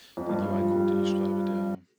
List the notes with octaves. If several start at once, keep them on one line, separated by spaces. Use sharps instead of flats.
F2
G2
F3
G3